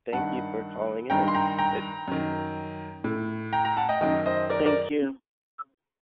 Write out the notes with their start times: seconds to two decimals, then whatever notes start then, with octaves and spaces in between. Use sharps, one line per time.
0.13 G2 D#3 F#5 A5
1.10 G2 D#3 G5 A#5
1.28 C6
1.34 G5 A#5
1.58 G5 A#5
2.08 F#2 D#3
3.04 A2
3.53 G5 A#5
3.65 G5 A#5
3.77 F#5 A5
3.89 D#5 G5
4.01 F#2 D#3 D#5 G5
4.26 C5 D#5
4.50 A#4 D5
4.66 A#4 D5